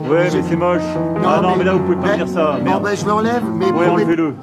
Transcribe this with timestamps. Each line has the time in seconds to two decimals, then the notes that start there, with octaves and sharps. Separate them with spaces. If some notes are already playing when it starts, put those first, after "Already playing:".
Already playing: D#3
0.12 D#3
0.33 F2
0.53 F2
0.74 D#4
0.95 E3
1.16 G#3
1.36 F2
1.56 F#2
1.77 F#2
1.98 C4
2.19 F#2
2.39 D4
2.60 G#2
2.80 G#3
3.01 F2
3.22 A2
3.42 A2
3.63 F4
3.84 E3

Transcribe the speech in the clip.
Ouais, mais c'est moche. ah non, mais là vous pouvez pas ben, me dire ça. Bon, ben je l'enlève, mais Ouais, promet- enlevez-le.